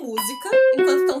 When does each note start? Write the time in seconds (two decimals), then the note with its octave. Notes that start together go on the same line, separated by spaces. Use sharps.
0.18 B5
0.53 C5
0.79 F#4